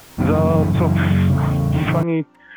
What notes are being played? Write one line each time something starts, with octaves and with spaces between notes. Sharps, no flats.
F#2 C#3 D#3
E3
E3
E3
F#2 C#3 E3
E2 C#3
D#3
C#3 E3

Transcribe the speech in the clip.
zacofani